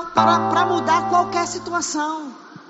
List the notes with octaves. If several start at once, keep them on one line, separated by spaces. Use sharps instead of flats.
A2 G4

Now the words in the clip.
para, para mudar qualquer situação.